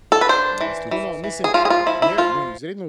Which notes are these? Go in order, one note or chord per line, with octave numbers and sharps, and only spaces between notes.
A4
B4
D4 C5
E3
E3
E3
G#4
F3 F4
G#4
F4
F3 E4
E4
F3 F4